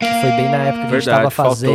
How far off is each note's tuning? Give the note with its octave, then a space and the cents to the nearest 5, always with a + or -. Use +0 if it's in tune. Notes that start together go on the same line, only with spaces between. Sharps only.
A#3 +0 F5 -10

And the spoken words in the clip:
Que foi bem na época que a Verdade, gente tava faltou.